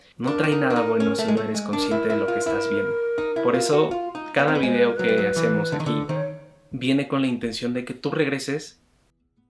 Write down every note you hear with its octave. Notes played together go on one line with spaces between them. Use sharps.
B4
D4 A#4
D4
D#4
D4
D#4
C#4
A3
G#3
A3
G#3
D4 A#4
E4
E4
F4
E4
D#4
E4
F4
F#4
F4
D#4
B3
C4
B3
G#3 C5
B4
A#4
F#3 B4
G3
F#3
E3
D3
D#3
D3
D#3 C5
C#5